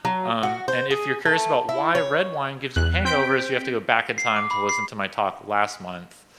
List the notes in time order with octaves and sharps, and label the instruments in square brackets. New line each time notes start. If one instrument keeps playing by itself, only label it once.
[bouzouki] F#3
F#4
C5
G#4
A3
E4
C#5
[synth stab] E2 F#6
C4 G6 B6 D7
[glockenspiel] C7
D6
B5
C7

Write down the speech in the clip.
Um, and if you're curious about why red wine gives you hangovers, you have to go back in time to listen to my talk last month